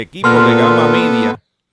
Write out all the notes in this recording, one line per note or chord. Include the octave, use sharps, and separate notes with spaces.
A#2 A#3 B3 A4 B4 C6 F6